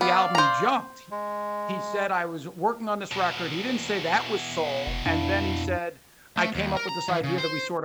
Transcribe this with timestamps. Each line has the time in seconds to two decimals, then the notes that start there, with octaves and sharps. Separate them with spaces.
0.01 B3 D5 F5
0.35 C5 A#5
1.11 G#3
3.11 E2 B2
4.87 F1
5.06 F2 D4 E4 F5
6.37 A3
6.55 D#2
6.76 A#4
6.89 A#5
7.08 E3
7.24 C#3
7.38 C5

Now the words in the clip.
the album he jumped. He said, I was working on this record. He didn't say that was soul. And then he said, I came up with this idea that we sort